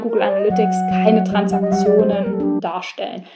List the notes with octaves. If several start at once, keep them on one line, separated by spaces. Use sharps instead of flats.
A#4
C5
D5
D#5
F#3 F#5
F#3
G3 D#5
G3 F#5
D#5
G3 F#5
G3 D5
G3 C5
G3 D5
A#3 A#4
A4
D4 G4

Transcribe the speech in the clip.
Google Analytics keine Transaktionen darstellen.